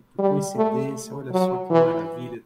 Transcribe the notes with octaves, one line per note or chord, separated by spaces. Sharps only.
G3
A3
F#3
E3